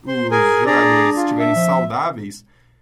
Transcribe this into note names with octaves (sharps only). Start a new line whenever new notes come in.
C5 C6
G#4 A#4 G#5
D4 G#4 D5 A#5
F4
E5
F3